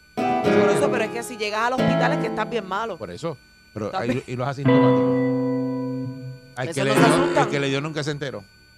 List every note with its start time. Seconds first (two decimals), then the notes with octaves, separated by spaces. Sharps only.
0.17 B3 E4 F4 G4
0.44 C#3 F3 G3 G#3 D#4 G4
0.96 G#4
1.78 E3 A3 C4 C#4 D#4
4.65 C3 B4
6.95 C3 E3 F3 C#4 A4 B4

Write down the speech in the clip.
Y pues es Por que- eso, pero es que si llegas al hospital es que estás bien malo. por eso. Pero hay- y los asintomáticos. Al que, le dio, el que le dio nunca se enteró.